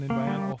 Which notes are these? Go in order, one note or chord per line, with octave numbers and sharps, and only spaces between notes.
A#3
G3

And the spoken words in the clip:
den Bayern, auch